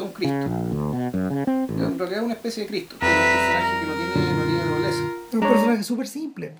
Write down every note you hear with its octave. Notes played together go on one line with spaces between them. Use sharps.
C#3
A#1
D2
B2
F#2
C#3
C4
A1
F2 G3 B4 E5 A#5
A#4
F#2 A#2 D3 F4
G#3 D4 C#5 A#5